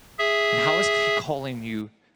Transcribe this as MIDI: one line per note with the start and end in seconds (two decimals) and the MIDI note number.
0.19 1.18 68
0.19 1.18 76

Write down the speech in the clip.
And how is he calling you